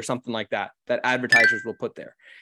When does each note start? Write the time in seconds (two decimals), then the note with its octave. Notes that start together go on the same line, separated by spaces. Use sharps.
1.32 A6
1.36 D7
1.40 B6
1.44 G6